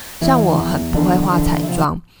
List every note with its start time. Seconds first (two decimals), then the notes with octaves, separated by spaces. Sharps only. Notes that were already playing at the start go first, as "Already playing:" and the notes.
0.21 E2 E3 E4
0.58 E2
0.94 D3 E3 D4
1.31 D3 E3 D4
1.63 E4
1.68 C3 F3 F4